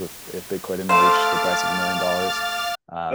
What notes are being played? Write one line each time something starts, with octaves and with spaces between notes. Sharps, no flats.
A3 C5 F5 D6 F6 A6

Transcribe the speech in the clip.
if if Bitcoin didn't reach the price of a million dollars. Um,